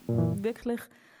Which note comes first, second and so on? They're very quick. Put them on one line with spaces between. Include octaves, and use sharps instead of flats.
A#2 F#2 E3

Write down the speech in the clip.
wirklich